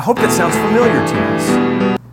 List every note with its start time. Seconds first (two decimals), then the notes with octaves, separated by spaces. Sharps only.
0.17 E2 B2 A3
0.49 E2 B2 A3
0.82 G2 E3 A3
1.14 G2 E3 A3
1.47 E2 B2 G3 B3
1.80 B2 G3 B3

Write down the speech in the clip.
hope that sounds familiar to us.